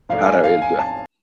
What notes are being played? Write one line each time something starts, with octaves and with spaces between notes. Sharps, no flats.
G#2 F3 A3 D4 F5
G#5
F5
G#5
A5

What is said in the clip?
häröiltyä.